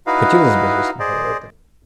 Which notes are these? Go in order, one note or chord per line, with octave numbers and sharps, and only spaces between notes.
D#4 E4 F#4 B4 D#5 F5
G#4 C5 D5 D#5